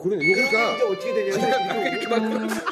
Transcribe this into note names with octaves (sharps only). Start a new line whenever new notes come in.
C#7
D5
C5
G5
F5
A3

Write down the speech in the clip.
그러네. 요 그러면 그러니까- 이제 어떻게 되냐면 아까 이렇게 이렇게 막